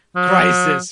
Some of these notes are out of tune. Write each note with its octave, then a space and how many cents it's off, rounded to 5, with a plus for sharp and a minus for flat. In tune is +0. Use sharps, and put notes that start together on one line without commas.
F#3 -45